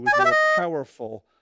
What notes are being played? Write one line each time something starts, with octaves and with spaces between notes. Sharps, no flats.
G#5
D5
G4
E5
D#5